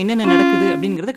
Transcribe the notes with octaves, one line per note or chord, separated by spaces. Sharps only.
C#4 F4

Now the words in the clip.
என்னென்ன நடக்குது அப்படிங்கிறத